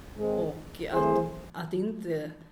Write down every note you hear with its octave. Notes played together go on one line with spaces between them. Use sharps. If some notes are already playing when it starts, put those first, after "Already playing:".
G#2 D#3 G#3 C4
C2 C3 E3 A3 G#4 C5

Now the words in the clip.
Och att, att inte